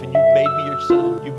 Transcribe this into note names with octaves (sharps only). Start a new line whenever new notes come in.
E5
E6
F4